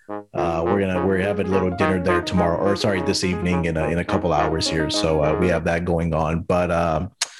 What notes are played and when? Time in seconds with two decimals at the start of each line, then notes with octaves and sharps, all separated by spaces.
0.09 G#2
0.37 F2 F3 F4
0.65 A#2
0.94 C#3 D#4
1.08 F3 F4
1.23 G#3 G#4
1.44 G#4
1.51 C#3 A#3 A#4
1.61 C#4 C#5
1.72 F5
1.80 D#3 D#4 D#5
1.94 C#4 C#5
2.08 F3 D#4 D#5
2.23 D#4 D#5
2.37 G#3 D#4
2.65 F3
2.80 G#4
2.88 F4
2.94 C#3 D#4
3.23 F3 F4
3.32 G#3 G#4
3.42 F3 F4
3.51 C#3 D#4
3.80 A#2
4.08 G#2 D#4
4.23 D#4
4.37 G#2 F4 F5
4.51 D#4 D#5
4.66 G#2 C#4 C#5
4.80 D#4 D#5
4.94 G#2 D#4 D#5
5.08 C#4 C#5
5.22 G#2 A#4
5.33 G#4
5.42 A#3 A#4